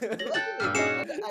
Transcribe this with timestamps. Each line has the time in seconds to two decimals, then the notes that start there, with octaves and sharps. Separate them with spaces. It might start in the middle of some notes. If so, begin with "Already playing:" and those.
0.19 C#5 A#6 F#7
0.34 A4 G5 A5 F#6 A6 F#7
0.60 G2 A#2 G4 E6 F6
0.75 C#4 D#4 F#4 G#4 C7 C#7 E7